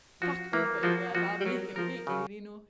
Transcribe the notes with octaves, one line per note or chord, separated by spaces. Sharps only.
F3 F#4
E3 A#3
F3 F#4
F3 F#4
G3
F#3 A#4
F3 A#4
C#3 F#3